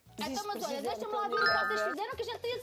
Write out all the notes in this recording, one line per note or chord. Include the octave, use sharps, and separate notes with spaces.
D#6 F6 G6 A6